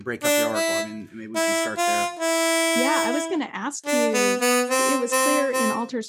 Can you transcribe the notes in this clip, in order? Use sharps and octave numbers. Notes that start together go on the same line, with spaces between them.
D4
E4
E4
F4
E4
D4
B3
B3
C4
C4
C4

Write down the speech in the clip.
break up the oracle. I mean, maybe we can start there. Yeah, I was going to ask you. It was clear in Alter's